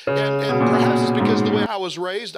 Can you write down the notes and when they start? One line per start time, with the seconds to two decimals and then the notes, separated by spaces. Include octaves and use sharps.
0.07 C#3
0.49 B2
0.61 A#2
0.73 B2
1.20 G#2